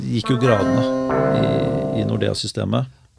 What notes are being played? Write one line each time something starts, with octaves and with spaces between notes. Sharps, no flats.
A3
C4 D5 D#5 F5
C3
C2 D3